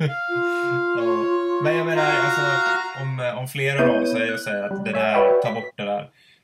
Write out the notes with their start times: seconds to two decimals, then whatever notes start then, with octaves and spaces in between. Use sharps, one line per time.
0.08 F5
0.29 F4
0.98 C#5
1.96 F#4 F5 A#5
3.78 B3 E4 B4 C#5 G6 D#7
4.29 F#6
4.71 G3
4.93 C#5 E5 G#5
5.14 F#4 B4 C#5 D5 E5 G5
5.45 B6